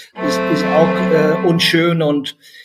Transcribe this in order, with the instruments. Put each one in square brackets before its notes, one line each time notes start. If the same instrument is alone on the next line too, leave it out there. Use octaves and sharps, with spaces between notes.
[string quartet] F#3 A3 C4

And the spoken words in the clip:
ist, ist auch äh, unschön und